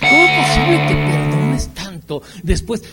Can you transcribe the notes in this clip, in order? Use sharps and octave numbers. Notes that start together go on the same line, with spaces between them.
D2 F#5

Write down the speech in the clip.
¿Cómo es posible que perdones tanto después?